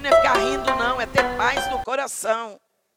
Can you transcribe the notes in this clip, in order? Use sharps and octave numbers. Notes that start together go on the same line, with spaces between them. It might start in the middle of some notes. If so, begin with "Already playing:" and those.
E5
G4
C4
B3
G5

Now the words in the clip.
não é ficar rindo, não. É ter paz no coração.